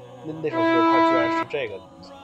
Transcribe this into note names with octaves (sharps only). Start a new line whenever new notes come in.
E4